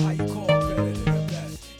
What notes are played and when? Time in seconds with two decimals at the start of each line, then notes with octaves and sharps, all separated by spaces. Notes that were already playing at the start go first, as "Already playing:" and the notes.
Already playing: D#3
0.19 G#2
0.49 D#3 D5
0.78 G#2
1.07 D#3